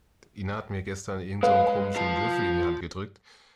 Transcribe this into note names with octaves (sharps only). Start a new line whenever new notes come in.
G#3 B4 F5
F4 A5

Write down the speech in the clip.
Ina hat mir gestern irgend so einen komischen Würfel in die Hand gedrückt.